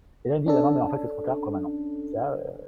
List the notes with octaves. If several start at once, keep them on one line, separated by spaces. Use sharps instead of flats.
C#4 D4 A4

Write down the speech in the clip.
et là il me dit ah non mais en fait c'est trop tard quoi maintenant. Euh,